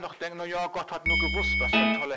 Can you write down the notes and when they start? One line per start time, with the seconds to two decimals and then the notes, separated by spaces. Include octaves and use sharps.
1.06 C2 C#7 G7
1.73 A3 E4 G#4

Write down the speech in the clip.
noch denken, na ja, Gott hat nur gewusst, was für ein toller